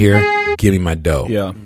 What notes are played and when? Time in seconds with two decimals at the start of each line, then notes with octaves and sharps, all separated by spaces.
0.12 G#4